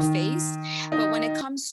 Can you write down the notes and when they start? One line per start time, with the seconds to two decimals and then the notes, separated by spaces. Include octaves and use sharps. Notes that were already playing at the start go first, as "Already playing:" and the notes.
Already playing: D#3
0.92 D#4